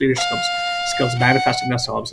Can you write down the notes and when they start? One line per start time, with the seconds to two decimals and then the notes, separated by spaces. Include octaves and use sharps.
0.16 F5
1.18 F#5